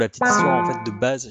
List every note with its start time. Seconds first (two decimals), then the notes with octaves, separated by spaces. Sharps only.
0.21 B3
0.30 G#3
0.39 F3